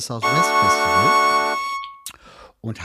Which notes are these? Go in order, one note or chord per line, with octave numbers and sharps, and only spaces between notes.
A3 D4 F#4 C#6